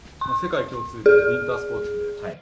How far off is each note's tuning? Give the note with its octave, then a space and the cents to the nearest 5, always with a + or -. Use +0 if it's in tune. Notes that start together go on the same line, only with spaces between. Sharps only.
C6 +45
G#4 +0